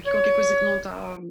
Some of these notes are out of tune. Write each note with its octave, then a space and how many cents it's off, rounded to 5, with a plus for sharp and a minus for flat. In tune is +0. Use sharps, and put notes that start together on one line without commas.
C#5 +25